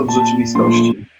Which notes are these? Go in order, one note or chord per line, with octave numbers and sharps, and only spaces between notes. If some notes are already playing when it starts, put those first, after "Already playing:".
Already playing: A#2 A3
A5
A#2 F3 A3 C6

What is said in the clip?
od rzeczywistości,